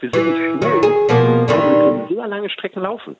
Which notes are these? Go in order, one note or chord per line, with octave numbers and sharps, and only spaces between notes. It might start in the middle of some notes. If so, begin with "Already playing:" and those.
E3
D#3 F#3
G#4
B2 F3 A#3
D3 D#3 G3